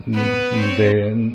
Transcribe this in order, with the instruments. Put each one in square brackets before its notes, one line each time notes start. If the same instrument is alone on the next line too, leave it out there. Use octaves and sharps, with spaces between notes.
[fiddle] B3 B4
C4 C#5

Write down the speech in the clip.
de,